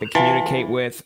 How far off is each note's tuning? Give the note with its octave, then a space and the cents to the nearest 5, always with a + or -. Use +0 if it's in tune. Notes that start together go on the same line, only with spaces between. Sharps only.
E3 +0 F4 +30 A5 +15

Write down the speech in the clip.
and communicate with.